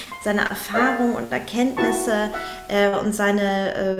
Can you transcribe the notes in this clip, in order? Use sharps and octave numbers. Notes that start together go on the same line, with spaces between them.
C6
G#4 A#4 D5 E5 F5
E4 F#4 B4 A5 C#6
E5 F#5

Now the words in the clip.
seine Erfahrungen und Erkenntnisse äh, und seine